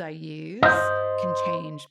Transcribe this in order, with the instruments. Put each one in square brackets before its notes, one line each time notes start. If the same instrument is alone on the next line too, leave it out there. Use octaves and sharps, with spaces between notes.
[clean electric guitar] C5 D#5